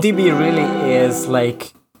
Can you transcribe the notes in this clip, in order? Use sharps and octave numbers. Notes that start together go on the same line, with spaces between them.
E3 G3 C4 F#5